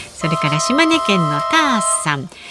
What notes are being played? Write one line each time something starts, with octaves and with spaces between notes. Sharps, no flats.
D#5 E5 C6